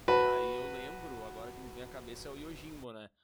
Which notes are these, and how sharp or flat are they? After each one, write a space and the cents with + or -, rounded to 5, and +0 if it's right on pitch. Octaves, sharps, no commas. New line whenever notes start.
F#4 +0 B4 +0 A5 +40